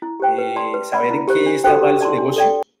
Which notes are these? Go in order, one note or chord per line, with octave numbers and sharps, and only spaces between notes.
E4
G4 C5 G5
B4
D5 A5 C6
B4
D5 F#5 B5
E4
G4 C5
D4
F#4 A4 C5 G5
G4
D5 A5 C6
D4
A4 D5 G5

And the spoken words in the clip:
eh, saber en qué está mal su negocio,